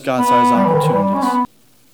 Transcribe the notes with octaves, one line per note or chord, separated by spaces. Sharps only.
B3
G3
E3
D#3
E3
G3
C#4
B3